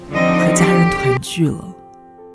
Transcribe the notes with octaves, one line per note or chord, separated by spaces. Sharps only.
D3 F3 C4 D#4 D#5
G4